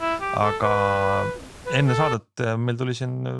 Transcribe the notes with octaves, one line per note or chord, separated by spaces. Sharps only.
E4
G4
A4
B4
B4
A4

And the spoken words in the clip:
aga enne saadet äh, meil tuli siin